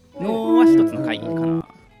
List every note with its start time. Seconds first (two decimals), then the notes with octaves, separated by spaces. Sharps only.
0.15 C#4
0.44 E4
0.88 D#4
1.22 E3